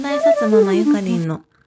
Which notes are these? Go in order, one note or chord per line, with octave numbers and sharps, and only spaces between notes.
D5
E5
D5
A4
G4
F4
D4
A#3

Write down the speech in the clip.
東大卒ママゆかりんの